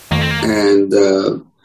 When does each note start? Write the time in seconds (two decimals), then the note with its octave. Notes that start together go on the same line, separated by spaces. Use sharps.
0.11 F2 D#3 A3 A#3
0.21 C4
0.31 A#3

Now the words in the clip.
and uh,